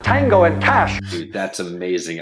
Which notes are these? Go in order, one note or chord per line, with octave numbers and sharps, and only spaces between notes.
G2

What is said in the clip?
Tango and Cash. Dude, that's amazing.